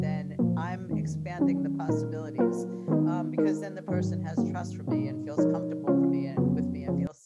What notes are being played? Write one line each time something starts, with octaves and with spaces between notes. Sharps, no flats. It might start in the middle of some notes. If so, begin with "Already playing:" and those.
Already playing: F#2 C#3 F#3
A#2 F3 A#3
F2 D#3 G#3
D#3 F#3 C#4
A#2 G#3 D#4 A#4
F#3 A#3 F4 A#4
D#3 G#3 B3 D#4
G#3 D#4 A#4
G#2 D#3 F#3
G#2 F#3 A#3
B2 G#3 D#4
F3 G#3 D#4 A#4 C#5
C#3 F3 G#3 C#4 F4
F2 C#3 F#3 B3
C#3 F3